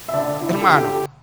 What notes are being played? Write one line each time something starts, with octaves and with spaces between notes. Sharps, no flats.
E5
D3 D5
E4
D3
A4
G4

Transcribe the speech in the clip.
Hermano,